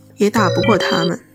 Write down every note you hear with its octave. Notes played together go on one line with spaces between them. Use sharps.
A#2 B4 C#5
A#2 G3
G4